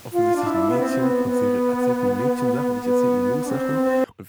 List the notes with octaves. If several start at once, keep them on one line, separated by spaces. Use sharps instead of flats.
F4
D4
E4
B3
C4
B3
B3
B3
D4
C4
C4